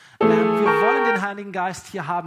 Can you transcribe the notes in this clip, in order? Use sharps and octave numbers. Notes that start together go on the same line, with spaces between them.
E3 A3 G#4 A4
A#4 G5 A5 C#6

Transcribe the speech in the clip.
Ähm, wir wollen den Heiligen Geist hier haben.